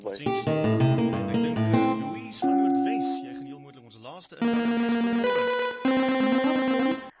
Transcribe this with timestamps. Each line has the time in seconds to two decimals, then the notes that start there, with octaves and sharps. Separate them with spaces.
0.26 G4
0.47 D#3
0.64 A2
0.80 C3
0.98 A#3
1.13 G2
1.34 A#3
1.56 A2
1.73 C4
2.42 C#4 F4 F#5
4.42 A#3
5.24 B4
5.85 C4